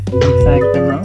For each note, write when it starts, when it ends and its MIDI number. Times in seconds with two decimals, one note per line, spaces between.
0.14 0.55 41
0.14 0.55 47
0.14 0.73 71
0.62 0.90 68
0.62 0.90 74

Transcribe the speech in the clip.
Exacto, ¿no?